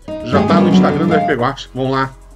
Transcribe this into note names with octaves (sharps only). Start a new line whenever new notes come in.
D#4
D#3 G#3 A3 G4 G#4
D#3 G3 B3 C#4 D4
D3 F#3 B3
D3
G#3 F5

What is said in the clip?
Já tá no Instagram do RP Guacha, vão lá.